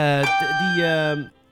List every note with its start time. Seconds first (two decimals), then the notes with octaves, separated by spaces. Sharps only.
0.23 G5 D6 G6